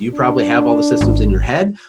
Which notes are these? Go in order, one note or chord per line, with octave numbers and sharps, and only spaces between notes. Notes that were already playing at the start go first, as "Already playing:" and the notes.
D4
G#1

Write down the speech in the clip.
You probably have all the systems in your head.